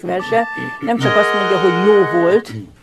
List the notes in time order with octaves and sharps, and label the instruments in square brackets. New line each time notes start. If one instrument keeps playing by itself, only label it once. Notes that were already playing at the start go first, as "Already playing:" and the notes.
[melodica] A5 [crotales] D6
[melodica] G#3 [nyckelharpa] A#4 D#5 [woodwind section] F#5 [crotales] G#6 A#6 G7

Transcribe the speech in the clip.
verse. Nem csak azt mondja, hogy jó volt